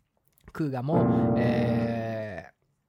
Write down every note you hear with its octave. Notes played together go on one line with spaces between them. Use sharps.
F1 C2 A#2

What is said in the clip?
クーガも、えー、